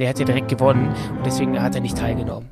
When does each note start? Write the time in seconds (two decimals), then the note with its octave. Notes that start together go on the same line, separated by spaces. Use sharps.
0.13 F#2 A2 C4
0.60 A1 D2 B2 D#3 G#3 B3
1.14 E2 C3 G3 C4
1.50 G3 C#4
1.88 G#1 E2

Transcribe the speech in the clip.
Der hätte direkt gewonnen und deswegen hat er nicht teilgenommen.